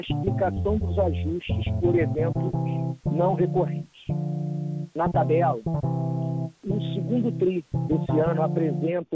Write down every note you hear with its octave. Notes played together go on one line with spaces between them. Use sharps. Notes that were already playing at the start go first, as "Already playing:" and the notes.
A#2 D3
A2 C3
G2
F2
E2
F2
F2 A2
F2 A2
A2 C3
A2 C3
A#2 D3
C3 E3
C3 E3
D3 F3
D3 F3
F3
C3 E3
E3
D3
C3 E3
C3 E3
C3 E3
D3 F3
C3 E3
D3 F3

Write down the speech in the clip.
explicação dos ajustes por eventos não recorrentes. Na tabela, o segundo TRI desse ano apresenta